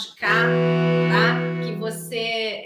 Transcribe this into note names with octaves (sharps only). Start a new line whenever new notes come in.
E3 B3 F#4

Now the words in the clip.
de cá, tá? Que você